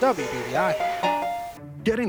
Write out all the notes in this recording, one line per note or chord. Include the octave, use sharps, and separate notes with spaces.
G#4 A4 B4
D#5
F5
D4 D5 G#5 A#5
F5